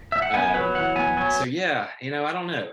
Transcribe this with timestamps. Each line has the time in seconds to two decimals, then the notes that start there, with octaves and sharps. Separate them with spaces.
0.12 E5
0.22 F#5
0.34 B3 G#5
0.54 F#3 B4
0.75 E3 F#5
0.96 B3 G#5
1.17 F#3 G#5